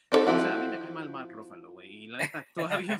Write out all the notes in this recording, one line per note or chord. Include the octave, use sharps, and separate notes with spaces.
C4 D4 D#4 A4
F3 C4 E4 F#4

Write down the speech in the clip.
o sea, a mí me cae mal Mark Ruffalo, güey, y la neta actúa bien